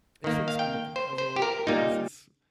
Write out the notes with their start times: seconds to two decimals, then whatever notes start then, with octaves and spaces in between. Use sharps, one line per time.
0.24 D#3 A#3
0.48 F5
0.59 G5
0.96 C5
1.18 C5
1.36 G4
1.42 A#4
1.67 A#2 G3 A#3 D#4